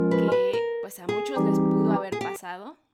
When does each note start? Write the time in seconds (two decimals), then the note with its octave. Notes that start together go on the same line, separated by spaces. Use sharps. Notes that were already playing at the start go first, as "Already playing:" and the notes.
Already playing: F3 G#3 C#4 F4 A#4
0.11 B4
0.32 B4
0.53 A#4
1.09 G#4
1.36 E3 G3 C4 D#4 G4
2.12 G#4
2.21 G4